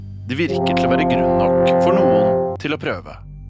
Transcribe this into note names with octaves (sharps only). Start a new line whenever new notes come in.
C3 F3 G4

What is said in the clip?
Det virker til å være grunn nok for noen til å prøve.